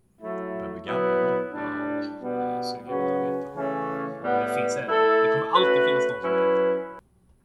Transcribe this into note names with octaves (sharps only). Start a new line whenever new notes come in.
F#3 A3 E4
F#3 B3 E4 B4
A2 G3 D4
B2 G3 B3
C#3 F#3 C#4 F#4 B4
C#3 E3 A3 C#4
A2 G3 B3
A3 E4 A4
A3 C#4 F#4 B4
F#3 C#4 E4 B4